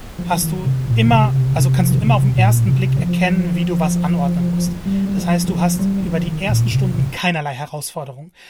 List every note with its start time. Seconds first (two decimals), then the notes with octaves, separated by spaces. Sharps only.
0.19 F3
0.37 F3
0.42 D#3
0.65 C3
0.88 A#2
1.06 D#3
1.11 C3
1.58 C3
1.78 F3
1.92 D#3
2.05 C3
2.36 A#2
2.68 C3
2.99 F3
4.86 G3
5.09 G3
5.17 F3
5.48 F3
5.79 G3
6.02 F3
6.27 D#3
6.49 A#2
6.73 C3
6.96 C3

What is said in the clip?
hast du immer, also kannst du immer auf den ersten Blick erkennen, wie du was anordnen musst. Das heißt, du hast über die ersten Stunden keinerlei Herausforderung.